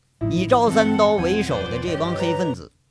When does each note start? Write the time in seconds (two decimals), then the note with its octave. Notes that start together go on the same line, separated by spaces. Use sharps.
0.21 A1 A2 F3 D#4 E4
0.67 G2 E3 C4 A4 F#5
1.17 E1 F3 C4 F4 C5 F#5 G#5
1.49 B4 C5 D5
1.87 G2 G4 C#5 D#5
2.17 B4 A#5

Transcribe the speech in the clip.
以赵三刀为首的这帮黑分子，